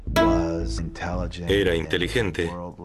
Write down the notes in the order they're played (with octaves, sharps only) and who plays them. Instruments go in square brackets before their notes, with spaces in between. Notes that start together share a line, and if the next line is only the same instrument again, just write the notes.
[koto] E4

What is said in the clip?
Era inteligente,